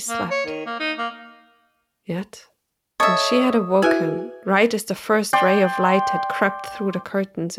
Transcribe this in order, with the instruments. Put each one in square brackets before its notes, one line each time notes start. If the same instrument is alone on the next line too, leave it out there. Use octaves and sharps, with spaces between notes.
[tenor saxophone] A#3
C#5
D#3
A#3
D#4
A#3
[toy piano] A4 D#5 A5 [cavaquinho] C#5 E5 [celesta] D#6
[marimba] E4 F#4 E5 [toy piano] G#4 B4 [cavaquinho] G#5
[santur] D5 G5 C6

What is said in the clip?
slept. Yet when she had awoken, right as the first ray of light had crept through the curtains